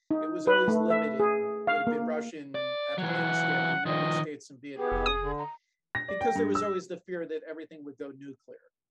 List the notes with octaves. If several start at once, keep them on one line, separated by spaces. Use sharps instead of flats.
D#4
B4
A3
E5
G#4
F5
A#3
D5
E3 F#3 F#5
D#3 F3 D#5
B3 G4 G#4
F1
D#6
D3
A#5
A#6
D5
G5
G2
E6